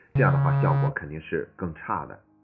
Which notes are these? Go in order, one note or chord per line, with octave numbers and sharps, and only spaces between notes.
C#3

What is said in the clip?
这样的话，效果肯定是更差的。